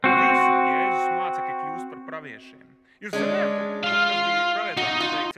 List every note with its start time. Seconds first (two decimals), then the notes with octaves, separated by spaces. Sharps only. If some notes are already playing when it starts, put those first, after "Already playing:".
0.04 C4 F#4
3.13 G#3 C#4 D4
3.84 F4 F5
4.77 D#4 F#4
5.00 F4